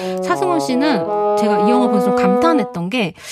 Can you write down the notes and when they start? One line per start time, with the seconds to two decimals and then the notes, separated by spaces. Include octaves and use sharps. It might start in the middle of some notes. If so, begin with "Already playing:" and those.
Already playing: F#3
0.31 C#3
0.69 E3
1.06 G#3
1.44 G#3
1.81 B3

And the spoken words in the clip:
차승원 씨는 제가 이 영화 보면서 좀 감탄했던 게